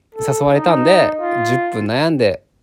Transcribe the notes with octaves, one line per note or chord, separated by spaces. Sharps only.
A4
D#4
F4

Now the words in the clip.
誘われたんで、10分悩んで、